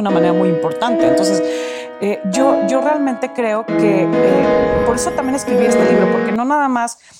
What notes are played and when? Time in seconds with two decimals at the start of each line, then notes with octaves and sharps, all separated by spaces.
0.09 B3 D#4
0.87 E4
0.99 B3 D#4
2.33 C#4 E4
3.68 E3 G#3
4.13 G#3 B3
4.27 A#3 C#4
4.43 G#3 B3
5.47 B3
5.58 A#3
5.69 G#3
5.79 F#3 A#3